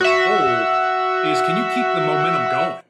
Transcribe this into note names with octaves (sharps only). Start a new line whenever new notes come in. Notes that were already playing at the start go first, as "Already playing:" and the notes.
F#4 E5